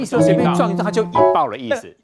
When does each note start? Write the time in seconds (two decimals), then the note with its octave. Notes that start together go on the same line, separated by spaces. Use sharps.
0.15 D#3 E3 C#5
0.39 F3
1.15 F#4 C#5 E5 G#5 B5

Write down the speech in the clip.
你说随便撞一撞，它就引爆了意思？